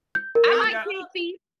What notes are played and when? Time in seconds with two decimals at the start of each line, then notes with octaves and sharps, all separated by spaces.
0.15 G6
0.35 A#4
0.64 A6